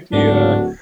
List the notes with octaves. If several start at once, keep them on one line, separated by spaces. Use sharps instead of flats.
D1 G#2 D4 F#4